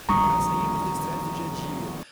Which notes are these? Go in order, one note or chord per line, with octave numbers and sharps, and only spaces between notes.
A#1 F2 D3 D#3 G3 A#5 C#6 D#6